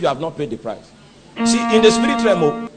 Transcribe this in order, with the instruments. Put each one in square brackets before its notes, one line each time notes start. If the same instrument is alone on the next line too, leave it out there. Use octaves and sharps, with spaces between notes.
[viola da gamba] A#3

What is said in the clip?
you have not paid the price. See, in the spirit realm, oh,